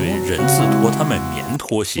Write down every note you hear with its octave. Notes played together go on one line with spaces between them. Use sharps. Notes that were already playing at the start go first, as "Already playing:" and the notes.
Already playing: B2 F#3
F#3
C#3 F#4
E4
G#3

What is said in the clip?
人字拖，他买棉拖鞋。